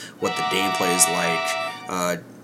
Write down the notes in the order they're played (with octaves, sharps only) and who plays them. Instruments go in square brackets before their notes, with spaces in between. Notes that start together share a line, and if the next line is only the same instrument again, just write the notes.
[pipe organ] E5 [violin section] F#5 A#5 D6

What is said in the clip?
what the gameplay is like, uh,